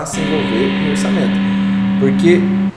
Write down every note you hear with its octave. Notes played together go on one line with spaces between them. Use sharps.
G3 C#4